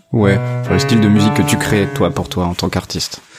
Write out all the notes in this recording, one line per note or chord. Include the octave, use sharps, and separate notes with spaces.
B2
C#3
D3
C#3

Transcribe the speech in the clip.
Ouais. Enfin, le style de musique que tu crées, toi, pour toi, en tant qu'artiste.